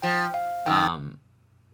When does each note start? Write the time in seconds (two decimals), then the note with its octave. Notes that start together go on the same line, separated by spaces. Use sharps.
0.02 F3 G5
0.34 F5
0.66 D#3 G5